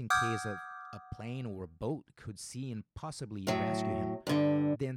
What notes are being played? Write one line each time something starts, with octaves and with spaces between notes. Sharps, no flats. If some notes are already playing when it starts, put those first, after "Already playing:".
F#5 D6 D#6 F6 G6 G#6
A2 F#3
G2 D3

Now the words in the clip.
in case of a plane or a boat could see and possibly rescue him. Then